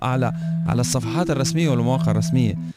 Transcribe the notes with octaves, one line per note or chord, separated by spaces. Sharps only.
E3
E3
B3
E4
E3
E3
E3
E3
B3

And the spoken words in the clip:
على على الصفحات الرسمية والمواقع الرسمية.